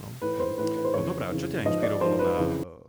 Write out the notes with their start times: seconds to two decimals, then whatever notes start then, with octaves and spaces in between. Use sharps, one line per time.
0.22 A2 E3 B4
0.40 C5
0.58 A2 E3 B4
0.76 B4
0.85 C5
0.94 F2 C#3 E3 C#5
1.29 F2 C#3 E3
1.66 G#2 F3 D#5
1.83 D5
2.01 G#2 F3 C5
2.19 B4
2.37 F2 C#3 E3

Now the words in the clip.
No, mm-hmm. no dobré, a čo ťa inšpirovalo na